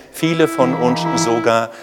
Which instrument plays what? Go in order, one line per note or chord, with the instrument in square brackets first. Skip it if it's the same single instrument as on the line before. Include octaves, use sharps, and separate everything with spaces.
[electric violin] E4
[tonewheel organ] E3 B5 [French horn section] G#3 A#3 D#4
[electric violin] E4